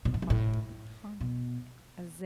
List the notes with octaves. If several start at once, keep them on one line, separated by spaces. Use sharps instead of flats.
B2
A2
G#2
A2
B2